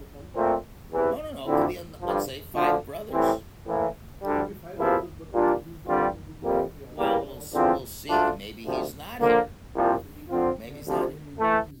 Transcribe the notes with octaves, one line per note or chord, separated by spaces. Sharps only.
A#2 A3 C4
E2 C3 E3
D2 D3 F3 C4 E4
G2 D3 F3
D2 D3 F3
A2 E3 G3 C4
A2 E3 A#3 E4
D2 D3 G3
E2 C3 F3 A#3 E4
A#2 G3 D4 F4
G2 D3 G3 C4 F4
F2 C3 G3 A#3
E2 E3 G3 A#3
E2 D3 F3 C4 F4
D2 D3 A3 D4 F4
D2 C3 F3
D3 F3 A#3
C2 A#2 F3 C4
D3 F3 C4 F4
D2 C3 F3
E3 A3